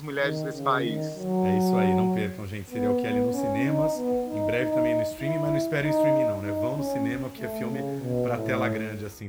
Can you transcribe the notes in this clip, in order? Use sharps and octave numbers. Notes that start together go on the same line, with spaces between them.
D#3
C#3
D#3
F#3
B3
B3
C#4
D#4
B3
D#4
D#4
E4
D#4
D#4
C#4
A3
C#3
B2
A2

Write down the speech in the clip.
mulheres desse país. É isso aí, não percam, gente. Serial Kelly nos cinemas, em breve também no streaming, mas não esperem streaming não, né? Vão no cinema, porque é filme pra tela grande, assim,